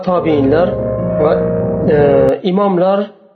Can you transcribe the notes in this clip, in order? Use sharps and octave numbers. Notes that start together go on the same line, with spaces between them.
C#5
A#2 G#4 C5
C2
A#2 C5 D#5
A#2 C5 D#5
F3 C#5
D#5
C2 A#4 C#5
A#2
C2
D#3
C#2 A#4 C#5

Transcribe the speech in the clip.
tobiinlar va e, imomlar